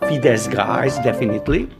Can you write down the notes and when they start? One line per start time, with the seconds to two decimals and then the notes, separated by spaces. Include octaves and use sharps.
0.01 C2 D5
0.22 C3 F3 C4
0.44 C2
0.65 C3 F3 C4
0.86 D2 D5
0.96 F5
1.07 C3 A3 D5
1.17 C5
1.29 D2 D5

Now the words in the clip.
Fidesz guys, definitely.